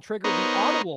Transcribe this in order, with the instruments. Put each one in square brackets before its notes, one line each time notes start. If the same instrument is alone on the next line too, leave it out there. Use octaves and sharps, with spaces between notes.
[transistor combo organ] B3 D#4 A#4 C5 C#5